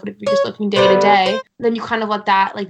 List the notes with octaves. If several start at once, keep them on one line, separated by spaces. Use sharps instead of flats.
C#5
D3 G3 B3 C5
C5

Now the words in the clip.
But if you're just looking day to day, then you kind of let that like